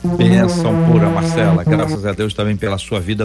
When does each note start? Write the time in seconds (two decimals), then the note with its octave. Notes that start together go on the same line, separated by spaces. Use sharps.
0.04 F3
0.19 F3
0.32 F#3
0.46 F3
0.59 E3
1.67 D#3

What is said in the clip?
Benção pura, Marcela. Graças a Deus também pela sua vida.